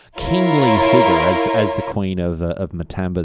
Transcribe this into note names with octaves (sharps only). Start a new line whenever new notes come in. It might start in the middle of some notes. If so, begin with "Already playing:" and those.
E4 F4 A#4 C#5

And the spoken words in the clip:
kingly figure as as the queen of uh, of Matamba.